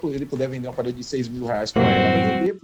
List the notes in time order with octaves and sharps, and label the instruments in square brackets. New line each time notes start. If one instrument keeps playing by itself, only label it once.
[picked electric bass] F#2 A2 [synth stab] C3 A#3 [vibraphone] G3 F#5 [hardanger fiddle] C4 F#4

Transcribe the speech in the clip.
ele puder vender um aparelho de 6 mil reais para ela, vai vender.